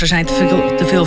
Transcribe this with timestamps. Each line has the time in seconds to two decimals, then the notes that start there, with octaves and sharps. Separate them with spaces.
0.22 C#3 C4 C#4 C5